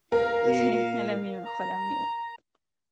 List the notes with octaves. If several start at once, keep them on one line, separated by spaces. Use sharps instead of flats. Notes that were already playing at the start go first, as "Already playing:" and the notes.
A#4 F5
A#5